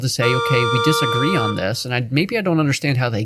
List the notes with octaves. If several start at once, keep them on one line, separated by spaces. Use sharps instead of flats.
A#4 D6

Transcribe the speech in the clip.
to say, okay, we disagree on this, and I, maybe I don't understand how they